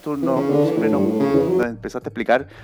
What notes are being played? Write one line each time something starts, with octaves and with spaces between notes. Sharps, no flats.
E3
C#3
D3
E3
A2
G2
A2
C#3
E3
F#3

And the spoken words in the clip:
Tú no, siempre nos, empezaste a explicar